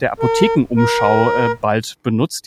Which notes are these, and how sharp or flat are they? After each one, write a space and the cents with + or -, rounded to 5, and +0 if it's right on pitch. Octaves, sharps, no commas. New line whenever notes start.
A#4 -40
A#4 +20